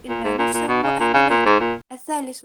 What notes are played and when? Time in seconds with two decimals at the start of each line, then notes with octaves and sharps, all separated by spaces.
0.09 A#2
0.24 G#2
0.39 A#2
0.54 A#2
0.68 B2
0.84 C#3
1.00 A#2
1.14 C#3
1.30 A#2
1.45 G#2
1.60 A#2